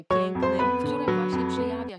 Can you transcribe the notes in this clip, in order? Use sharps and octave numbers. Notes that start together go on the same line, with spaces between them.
F#3 C#5 C#6
F2
C5 C6
B3 B4 B5
D3
F#3
F2
B3